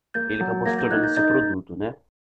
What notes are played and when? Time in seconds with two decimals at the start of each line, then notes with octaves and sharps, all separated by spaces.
0.14 A#3 G6 A6
0.40 F#3
0.66 A#3 G#6 A#6
0.78 G6 A6
0.91 D#4 F#6 G#6
1.03 G6 A6
1.16 D#4 G6 A6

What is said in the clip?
ele acabou se tornando esse produto, né?